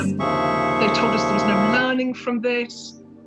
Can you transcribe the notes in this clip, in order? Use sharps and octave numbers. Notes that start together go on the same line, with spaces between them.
D#2 C#3 F3 G#4 E5 C#6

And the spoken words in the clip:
Um, they told us there was no learning from this.